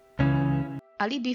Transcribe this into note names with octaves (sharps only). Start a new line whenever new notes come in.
C#2 C#3 E3 C#4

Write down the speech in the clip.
Alibi